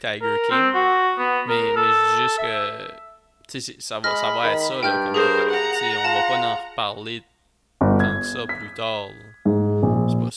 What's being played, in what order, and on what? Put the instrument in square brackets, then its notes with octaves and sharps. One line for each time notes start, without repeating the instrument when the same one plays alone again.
[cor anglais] A#4
C4
F#4
B3
A#4
A4
E5
[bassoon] G#3 [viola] B5 [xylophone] F6 A#6
[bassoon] D#3
[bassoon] G2 [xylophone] G5 F6 G6
[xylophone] G#4 [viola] A#4 C5
[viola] F#5 A#5
[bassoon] F4 [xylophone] A5
[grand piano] G1
G#6
B6
G#2
A#1